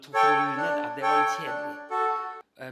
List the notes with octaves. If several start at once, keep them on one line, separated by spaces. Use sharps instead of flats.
A4 C#5 G5
D4
A4 C#5 G5
D4
F#4 A4